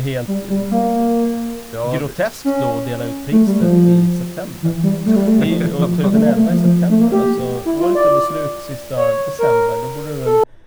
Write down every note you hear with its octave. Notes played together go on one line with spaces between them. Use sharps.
G3
G3
A#3
C#4
A3
G3
F3
E3
G3
A3
G3
A3
F3
E3
F3
G3
A3
A#3
A3
F3
F3
A3
A#3
G4
E4
F4
D5
C#5
A#4
A4